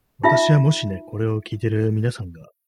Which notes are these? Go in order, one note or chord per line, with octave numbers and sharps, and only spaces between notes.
D#4 F4 E5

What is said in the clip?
私はもしね、これを聞いてる皆さんが、